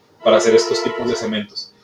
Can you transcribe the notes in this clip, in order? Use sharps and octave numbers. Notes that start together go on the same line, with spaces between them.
F4 A4 A#4 E5 B5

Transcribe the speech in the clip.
para hacer estos tipos de cementos.